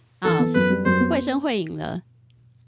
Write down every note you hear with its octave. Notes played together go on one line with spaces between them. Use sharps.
E3 A4
B3
F#2 B4
G3
F#2 C5
B3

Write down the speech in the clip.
啊绘声绘影了。